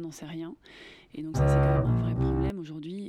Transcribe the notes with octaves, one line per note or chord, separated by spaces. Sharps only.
C#2
A#1
C2